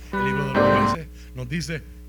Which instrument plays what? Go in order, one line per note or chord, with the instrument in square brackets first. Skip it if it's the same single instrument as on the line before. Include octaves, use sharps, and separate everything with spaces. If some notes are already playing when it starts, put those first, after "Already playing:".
[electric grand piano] G3 [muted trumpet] B4
[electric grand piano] G#2 C3 A#3 [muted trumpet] C4 [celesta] A4 D5 G6